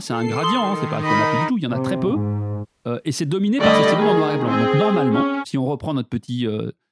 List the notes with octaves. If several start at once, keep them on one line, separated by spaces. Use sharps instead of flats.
A4 C7
D#3 C6 D#6 G7
D#4 A#4 D#5 B5
C3
G#2
D3 G3 A3 D5 D#5 B5
D#3 G#4
C4 G#4
C#4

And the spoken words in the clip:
C'est un gradient. Hein. C'est pas qu'il y en a plus du tout. Il y en a très peu. Euh, et c'est dominé par ces cellules en noir et blanc. Donc normalement, si on reprend notre petit, euh,